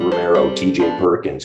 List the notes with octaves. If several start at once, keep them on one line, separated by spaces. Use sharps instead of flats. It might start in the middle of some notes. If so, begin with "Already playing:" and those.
Already playing: G3
A4 C5
G3 C4
F3 B3 D4